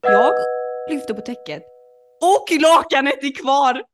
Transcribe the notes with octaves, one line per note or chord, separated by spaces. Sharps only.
B4 D#5 F#5 E6 G#6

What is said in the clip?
Jag lyfter på täcket och lakanet är kvar!